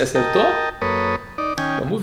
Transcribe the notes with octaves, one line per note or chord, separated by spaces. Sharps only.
A#4 D#5 G5 A5
F#2 A#3 A4 B4 C#5 D#6
D#4 D5
D#3 C#4 G5 G#5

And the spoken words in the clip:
acertou? Vamos